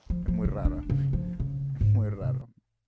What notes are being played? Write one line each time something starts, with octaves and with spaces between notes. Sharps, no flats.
F3
F3
C#3
D4
C#3
F3
C#3
G#2
C3